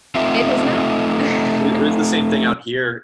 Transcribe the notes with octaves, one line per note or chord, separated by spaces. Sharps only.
A3 C4 D#4 F4 E5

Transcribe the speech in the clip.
It has not. It was the same thing out here.